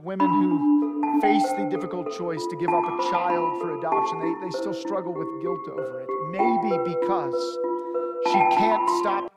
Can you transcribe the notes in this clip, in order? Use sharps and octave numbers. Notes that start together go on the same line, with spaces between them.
D4 B5
D4
A4
A5
D4
G5
C5
A4
A4
F4
F4 A5
D6
C5 B5
A5
F4 B5
A4
G4 A5
E4
C5
E4
G4
G4
C5
G4
F4 G5
B4
F4
B4
F4
B4
F4 A5
G5
A5
F4 A5
B5
F4 C6
D5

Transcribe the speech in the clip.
women who face the difficult choice to give up a child for adoption, they, they still struggle with guilt over it. Maybe because she can't stop